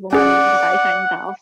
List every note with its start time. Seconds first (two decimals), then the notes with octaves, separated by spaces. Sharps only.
0.13 C#4 G#4 D5 F#5